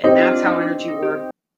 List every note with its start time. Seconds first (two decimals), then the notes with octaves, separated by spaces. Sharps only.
0.04 C4 D#4 G4 C5 D#5
0.18 F4
0.32 D4
0.46 D#4
0.61 D4
0.88 D#4
1.03 G4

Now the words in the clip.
And that's how energy work